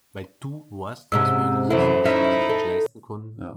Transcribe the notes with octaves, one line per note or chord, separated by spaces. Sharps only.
G#2 C3 C#4 E6
F#2 C3 E3 E4 A4 C5
F#2 C#4 D#4 E4 E5
A4